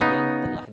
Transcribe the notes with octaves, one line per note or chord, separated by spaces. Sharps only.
C#3 B3 D#4